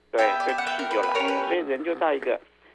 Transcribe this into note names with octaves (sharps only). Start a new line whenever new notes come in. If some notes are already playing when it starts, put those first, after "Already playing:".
B3 E4 G4 E5 G5
D5
E5
F#5
E5 G5
A#4
B4
B4
C#4 G4 A#4 C#5
B4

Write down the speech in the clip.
对，就气就来了，所以人就到一个